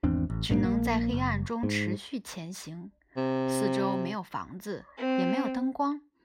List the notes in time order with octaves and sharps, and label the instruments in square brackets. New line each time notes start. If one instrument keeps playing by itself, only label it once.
[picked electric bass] G#1 E2 C4 D4
A1
A#1 G#2 A#3 D4
A#1 A#3
F#1
G#2
[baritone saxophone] C3
[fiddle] C4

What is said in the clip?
只能在黑暗中持续前行。四周没有房子，也没有灯光，